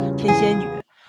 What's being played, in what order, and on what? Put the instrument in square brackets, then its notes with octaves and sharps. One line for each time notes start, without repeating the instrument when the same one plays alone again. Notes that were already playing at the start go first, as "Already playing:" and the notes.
Already playing: [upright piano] E2 C#3 G3 C#4 F4
[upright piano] E2 [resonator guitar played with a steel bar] G#4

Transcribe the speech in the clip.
天蝎女，